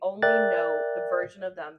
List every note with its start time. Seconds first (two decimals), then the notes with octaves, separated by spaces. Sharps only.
0.22 A#4 D5 E5 G5 F#6 A6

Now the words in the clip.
only know the version of them